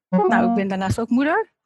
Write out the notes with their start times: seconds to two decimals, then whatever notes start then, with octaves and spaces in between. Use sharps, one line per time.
0.13 F#3
0.18 G#4
0.23 F#4
0.29 A#3